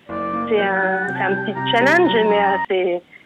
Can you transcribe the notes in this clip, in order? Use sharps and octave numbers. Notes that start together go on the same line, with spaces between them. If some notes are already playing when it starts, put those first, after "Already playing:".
F#1 D5
A#3
F#3 G5
F#5
F#3
F#5
C3 G5
A5
G5
G3
C3 A#5
G3
F#3 A#5
F#2